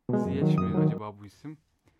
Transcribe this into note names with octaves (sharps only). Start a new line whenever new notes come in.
B2 G#3
F#2
D#3 F#3
F#2 D#6
D#3 F#3